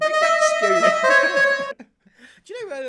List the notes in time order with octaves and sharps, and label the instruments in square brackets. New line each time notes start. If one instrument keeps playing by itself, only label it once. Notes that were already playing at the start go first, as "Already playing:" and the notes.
[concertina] D#5
D#5
E5
D#5
E5
E5
D#5
C5
C#5
C#5